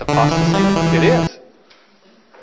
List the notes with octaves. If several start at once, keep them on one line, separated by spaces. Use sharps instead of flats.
D3
E3
G3
E3